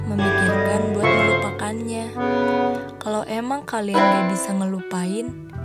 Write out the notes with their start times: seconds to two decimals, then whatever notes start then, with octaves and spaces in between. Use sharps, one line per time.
0.19 F#2 A2 C#3 G4 G#6
0.48 G3 D#5
1.03 F2 C#3 F4 C5 E5 C#6
2.15 C#3 B3
3.94 C4 D4 E4 B4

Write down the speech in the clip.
memikirkan buat melupakannya. Kalau emang kalian gak bisa ngelupain,